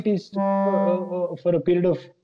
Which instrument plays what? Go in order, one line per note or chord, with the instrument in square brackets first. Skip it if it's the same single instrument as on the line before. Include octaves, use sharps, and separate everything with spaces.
[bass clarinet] G3